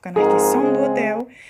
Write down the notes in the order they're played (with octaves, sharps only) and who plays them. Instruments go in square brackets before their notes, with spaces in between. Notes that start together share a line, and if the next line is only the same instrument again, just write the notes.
[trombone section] G#2 F3 C4 D#4 A#4 [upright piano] G#4
[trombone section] C#3 G#3 C4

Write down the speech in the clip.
canais que são do hotel,